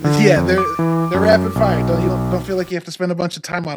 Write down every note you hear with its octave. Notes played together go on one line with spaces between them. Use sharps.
D3
F2
D6
E3
F#2
B1